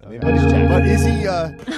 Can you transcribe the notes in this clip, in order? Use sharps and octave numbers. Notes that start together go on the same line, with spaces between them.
E2 C#3 A#3 G#5